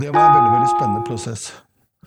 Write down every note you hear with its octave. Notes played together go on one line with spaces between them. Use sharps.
F4 G#5 D#6